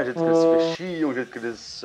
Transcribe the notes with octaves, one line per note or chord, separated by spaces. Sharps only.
E3